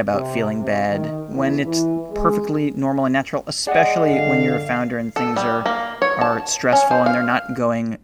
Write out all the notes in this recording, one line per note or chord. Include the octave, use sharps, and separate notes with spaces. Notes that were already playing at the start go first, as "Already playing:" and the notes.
C3
C3
D#3
E2
E3
G#3
G#4 D5 D#5 F#5
D3 F5
A4
G3
A#3
C#5
A5
C#4
C5
F5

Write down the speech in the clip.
about feeling bad when it's perfectly normal and natural especially when you're a founder and things are are stressful and they're not going